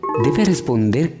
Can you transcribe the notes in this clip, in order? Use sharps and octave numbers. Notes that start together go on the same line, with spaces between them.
G4
D#4
A#4
F4
D4